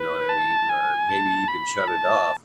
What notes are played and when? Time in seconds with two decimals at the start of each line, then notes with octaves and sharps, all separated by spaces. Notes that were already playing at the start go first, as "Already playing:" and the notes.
Already playing: B4
0.29 A5
0.69 G#5
1.09 A5
1.48 B5
1.87 A5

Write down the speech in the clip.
know what I mean? Or maybe even shut it off